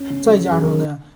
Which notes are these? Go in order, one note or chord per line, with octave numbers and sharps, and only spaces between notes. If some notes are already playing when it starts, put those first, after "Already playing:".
Already playing: C#4
C#3
F#3
C#4
G#4
C#3 A#4